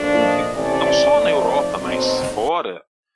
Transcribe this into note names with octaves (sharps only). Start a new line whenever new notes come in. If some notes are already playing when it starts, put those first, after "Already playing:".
Already playing: A#2 F3 A3 D4
D#5
C3 E3 A3 C#4 D5
F3 A3 C4 D#4
D5
B2 F#3 A3 C4 D#4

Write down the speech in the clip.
público, não só na Europa, mas fora